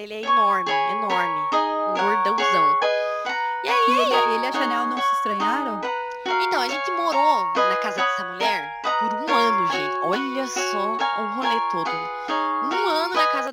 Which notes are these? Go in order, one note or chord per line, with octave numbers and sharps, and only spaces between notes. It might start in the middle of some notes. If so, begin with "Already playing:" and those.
C#5 G#5 C#6
G#4 C#5 G#5 B5
A#4 C#5 G#5 B5
D#4 G#4 D#5 G#5
A#4 C#5 F#5
G#4 C#5 F#5 C#6
G#4 B4 D#5 G#5
B4 F#5 A#5
C#5 F#5 C#6
F#4 A#4 D#5 G#5
D#4 G#4 C#5 F#5
C#5 F#5 C#6
D#4 G#4 D#5 F#5
B4 F#5 A#5
F#4 A#4 F5
C#5 F5 G#5
C#5 F5 A#5
F4 B4 D#5 G#5
C#5 F#5 B5 D#6
A#4 F5 G#5
B4 D#5 F#5 A#5
F4 A#4 C#5 F5
F#4 C#5 G#5
F#4 B4 F#5
F#4 C#5 G#5
A#4 C#5 F5 G#5
F4 A#4 C#5 G#5
F4 G#4 B4 F#5
D#4 G#4 C#5 F5
F#4 A#4 F5
B4 D#5 G#5